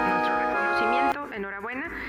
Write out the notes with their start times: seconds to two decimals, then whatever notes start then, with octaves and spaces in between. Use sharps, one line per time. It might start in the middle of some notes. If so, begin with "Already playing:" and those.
Already playing: B3 D#4 A#4 D#5 G#5
0.52 F4 G#4 C#5 F5 G#5